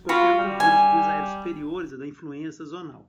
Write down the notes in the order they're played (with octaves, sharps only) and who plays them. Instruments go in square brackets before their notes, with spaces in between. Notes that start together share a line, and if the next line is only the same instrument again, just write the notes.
[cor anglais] F4 [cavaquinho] F#4 B5
[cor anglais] G3
[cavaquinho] G#5